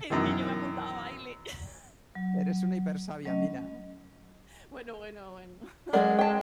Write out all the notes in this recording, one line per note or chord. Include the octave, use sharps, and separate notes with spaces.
F#2 B2 D#3 E3
F#3
F#3 A3 C#4 D#5
F#3 G#3 A#4 D5
G5 A5